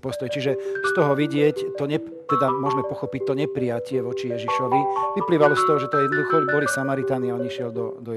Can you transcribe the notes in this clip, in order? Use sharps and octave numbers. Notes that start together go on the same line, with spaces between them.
D5
D5
G4
G4
G6
G4 D6 F#6
D5
E4
B4
G4
D5
E4
B4
B4 C#6 E6
G4 B5 D6
G4 A5 C#6
D5
B4
G4
G4
D5
B4
G4
G4
D5
B4 A5 C#6
G4
G5 B5
G4
A5 C#6
D5
A4 B5 D6
F#4
F#6
F#4 C#6 E6
D5
A4 E6 G6
F#4 F#6 A6
F#4 E6 G6
D5 F#6 A6
G6
C#5 D6 F#6
C#5
G4
G4
C#5
C#5
G4